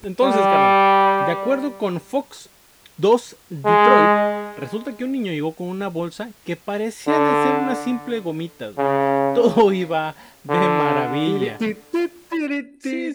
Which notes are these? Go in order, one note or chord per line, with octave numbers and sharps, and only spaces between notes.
G3
G#3
D3
C#3
D3